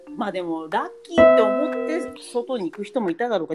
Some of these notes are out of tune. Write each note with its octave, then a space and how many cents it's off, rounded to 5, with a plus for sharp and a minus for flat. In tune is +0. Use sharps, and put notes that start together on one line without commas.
C4 -45 E5 -20